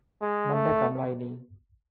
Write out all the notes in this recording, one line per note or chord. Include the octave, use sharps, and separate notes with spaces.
G#3
A3